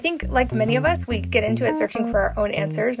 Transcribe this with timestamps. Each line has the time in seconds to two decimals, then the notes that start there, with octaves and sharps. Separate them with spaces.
0.23 B1
0.52 B2
0.68 D3
0.87 F2
1.11 F2
1.48 A#2
1.68 D#4
1.95 A#3
2.13 A1
2.57 D#3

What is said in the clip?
think like many of us, we get into it searching for our own answers.